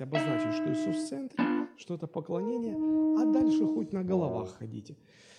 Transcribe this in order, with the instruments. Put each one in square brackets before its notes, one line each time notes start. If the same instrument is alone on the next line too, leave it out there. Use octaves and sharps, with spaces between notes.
[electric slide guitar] D#4 E5
B3 D4 F4
[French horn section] A#4
D#4
F#2